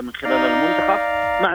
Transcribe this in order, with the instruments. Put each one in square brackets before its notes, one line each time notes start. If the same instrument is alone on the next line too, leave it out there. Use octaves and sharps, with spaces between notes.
[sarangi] D#4 [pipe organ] D5 F5 A#5